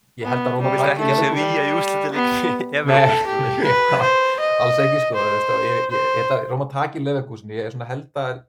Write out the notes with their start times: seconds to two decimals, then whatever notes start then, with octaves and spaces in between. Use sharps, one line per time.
0.23 B3
0.61 G3
0.99 A3
1.36 G3
2.13 B3
2.88 A4
3.27 G4
3.64 B4
4.02 C5
4.40 D#5
5.15 C5
5.91 C5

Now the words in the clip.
ég held að Þú Róma vilt taki ekki. Sevilla í úrslitaleik í Nei, sko. ég alls ekki sko, þú veist, og ég, held að Róma taki Leverkusen, ég held að